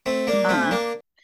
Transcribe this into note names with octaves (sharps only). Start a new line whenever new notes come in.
A3 C4
A#3 D4
A3 C4
A#3 D4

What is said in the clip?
Mm-hmm. Uh,